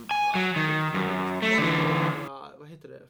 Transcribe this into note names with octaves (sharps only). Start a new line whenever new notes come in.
G#5
F#3
D#3
F#2
A3
D3 E3